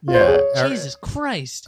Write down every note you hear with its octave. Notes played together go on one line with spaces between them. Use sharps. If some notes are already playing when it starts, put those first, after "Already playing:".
F4
C5
C#5
G#4
C#5